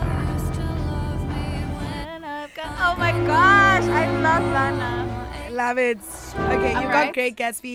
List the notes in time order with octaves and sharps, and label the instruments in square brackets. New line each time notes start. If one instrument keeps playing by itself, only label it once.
[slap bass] F1 D#2
[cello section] A2 C#4 F4
[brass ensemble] E2 A3 G4
D3 G3